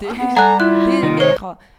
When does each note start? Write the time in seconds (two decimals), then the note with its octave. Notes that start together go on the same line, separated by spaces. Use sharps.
0.17 B3
0.37 G3 A4 F#5 G#5 A#5 F#6
0.60 E4 F4 F#6
1.03 C3 D#3 D#4
1.20 C5 C#5